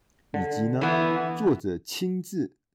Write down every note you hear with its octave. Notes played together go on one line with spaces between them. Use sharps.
D3
E3 B3 E4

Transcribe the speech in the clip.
以及呢，作者亲自